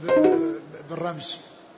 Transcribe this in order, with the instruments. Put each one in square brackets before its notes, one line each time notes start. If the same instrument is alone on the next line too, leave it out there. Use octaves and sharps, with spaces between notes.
[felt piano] C5
D#4
F#4
E4